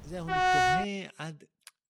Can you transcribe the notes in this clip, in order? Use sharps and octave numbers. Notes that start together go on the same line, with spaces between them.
F#4